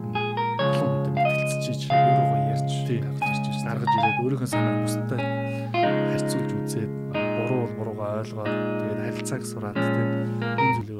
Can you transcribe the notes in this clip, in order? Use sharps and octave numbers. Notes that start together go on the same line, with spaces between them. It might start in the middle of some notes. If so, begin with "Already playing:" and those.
Already playing: A#2 F3 G#3
G#4
A#4
C#3 F3 G#3 C#5
F5
D#5
C#3 F3 G#3 F5
C#3 G#3 G#5
A#5
F5
G#5
A#2 G#3 D#4
C#4
F4
C#3 F3 G#3 D#4
A#2 G#3 D#4
A#2 G#3 D#4
A#2 F3 G#3 C#4
A#3
A#4